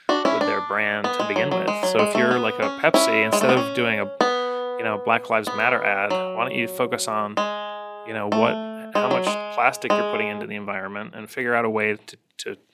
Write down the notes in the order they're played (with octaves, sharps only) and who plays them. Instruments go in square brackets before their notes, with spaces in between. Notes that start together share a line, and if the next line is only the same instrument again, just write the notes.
[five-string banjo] D4 F#4
C#4 E4
D4
B3
G#3
F#3
F#3
G#3
F#3
G#3
A3
B3
C#4
C#4 E4
G#3
A3
B3
C#4
B3
B3
F#3
G#3
A3
G#3
F#3
G#3
G#3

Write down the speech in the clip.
with their brand to begin with. So if you're like a Pepsi, instead of doing a you know Black Lives Matter ad, why don't you focus on you know what how much plastic you're putting into the environment and figure out a way to to